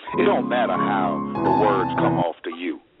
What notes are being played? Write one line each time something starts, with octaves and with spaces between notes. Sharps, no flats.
B5
C#3 F3 G#3 B3 C6
C6
C#3 F3 G#3 B3 C#6
C6
E2 C3 E3 G#5
A5
G#5
E2 C3 E3